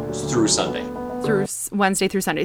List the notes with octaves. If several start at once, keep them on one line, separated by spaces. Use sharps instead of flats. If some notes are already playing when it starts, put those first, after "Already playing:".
Already playing: D2 A#2 D3
F#3
D2
F#3
D2
B3
B3
B3
B3
D3